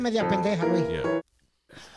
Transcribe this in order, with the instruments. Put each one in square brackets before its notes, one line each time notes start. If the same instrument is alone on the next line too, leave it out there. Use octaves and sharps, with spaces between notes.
[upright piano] F2 [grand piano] A4
[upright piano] E3 A#3 [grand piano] A#4
[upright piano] E3 [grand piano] C#5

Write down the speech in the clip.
media pendeja, Luis. Yeah.